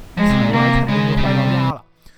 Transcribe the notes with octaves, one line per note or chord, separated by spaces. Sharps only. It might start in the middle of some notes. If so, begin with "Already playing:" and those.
F3 G#3
C3
A#2
C3 A#3
C#3 G#3
C#3
C3 G3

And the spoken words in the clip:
使出来肯定是坏到家了。